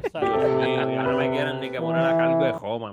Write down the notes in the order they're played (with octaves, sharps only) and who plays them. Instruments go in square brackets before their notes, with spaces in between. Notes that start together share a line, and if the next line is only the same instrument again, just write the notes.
[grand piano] G4
[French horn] C3 [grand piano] A4
[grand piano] B4
[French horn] E3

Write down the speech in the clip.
Dios mío, y ahora me quieren ni que poner a cargo de Joma.